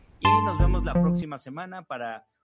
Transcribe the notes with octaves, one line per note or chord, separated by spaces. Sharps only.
G2 A5 C6
G1
F3